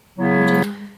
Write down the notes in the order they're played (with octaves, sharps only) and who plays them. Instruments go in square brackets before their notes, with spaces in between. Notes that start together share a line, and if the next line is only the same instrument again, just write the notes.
[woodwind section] C#3 F#3 B3 E4